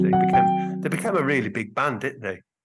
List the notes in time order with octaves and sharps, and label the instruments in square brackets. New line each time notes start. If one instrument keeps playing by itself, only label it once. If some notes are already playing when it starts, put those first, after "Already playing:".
Already playing: [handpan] D#3 F#3 C4 F#4
[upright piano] F#5
G5